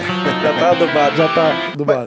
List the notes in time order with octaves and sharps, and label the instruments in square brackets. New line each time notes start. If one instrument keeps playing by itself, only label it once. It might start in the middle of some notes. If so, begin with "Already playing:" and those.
Already playing: [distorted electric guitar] F3
[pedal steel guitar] F#3
D#4
A3
C4
[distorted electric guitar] E3 [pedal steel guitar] C4
[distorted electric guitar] D#3 [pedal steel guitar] E4
[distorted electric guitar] D3
[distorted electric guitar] D#3 [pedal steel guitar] A3
[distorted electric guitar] E3 [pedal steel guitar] G4
[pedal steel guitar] C4
[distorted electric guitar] F3
[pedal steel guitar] E4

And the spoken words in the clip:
Já tá adubado. Já tá adubado.